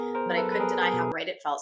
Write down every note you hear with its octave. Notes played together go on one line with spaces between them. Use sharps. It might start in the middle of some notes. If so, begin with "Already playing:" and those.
Already playing: B3 G#4 A#4
A#4 C5
F#3
A4 B4
B4
B3 G#4 A#4
G#4 A#4
B2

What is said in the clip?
But I couldn't deny how right it felt.